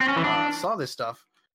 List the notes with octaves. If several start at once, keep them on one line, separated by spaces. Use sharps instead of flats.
C4
C#4
E3
D4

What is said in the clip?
uh, saw this stuff.